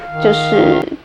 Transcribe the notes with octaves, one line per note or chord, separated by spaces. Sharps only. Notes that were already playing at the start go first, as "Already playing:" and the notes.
Already playing: F5
D#3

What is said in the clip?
就是